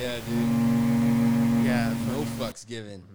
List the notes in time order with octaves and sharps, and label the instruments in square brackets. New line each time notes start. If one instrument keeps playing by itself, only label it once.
[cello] A#2 C#3